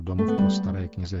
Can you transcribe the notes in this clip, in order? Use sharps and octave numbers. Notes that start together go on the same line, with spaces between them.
A3
B3
G3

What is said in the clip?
domov pro staré kněze